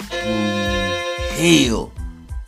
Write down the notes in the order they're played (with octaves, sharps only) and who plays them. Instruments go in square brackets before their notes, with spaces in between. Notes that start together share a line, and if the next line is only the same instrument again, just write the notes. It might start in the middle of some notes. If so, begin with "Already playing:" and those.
[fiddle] F4 C5